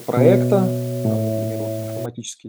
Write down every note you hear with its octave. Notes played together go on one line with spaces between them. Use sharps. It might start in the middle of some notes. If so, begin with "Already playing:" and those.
B2 B3 F#4 C#5 E5
A2 E4 C#5 E5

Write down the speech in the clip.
проекта, там, например, вот он автоматически